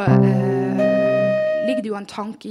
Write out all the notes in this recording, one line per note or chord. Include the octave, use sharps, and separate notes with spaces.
C3 G3
D#5